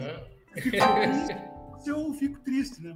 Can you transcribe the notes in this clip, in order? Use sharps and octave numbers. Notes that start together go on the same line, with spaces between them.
D3 C4 G#4 G5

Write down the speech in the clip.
Uhum. Eu fico feliz, se eu fico triste, né?